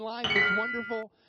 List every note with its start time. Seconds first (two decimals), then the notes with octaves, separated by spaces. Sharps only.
0.24 F#7
0.30 C#7
0.36 B6
0.42 F6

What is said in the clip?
life is wonderful.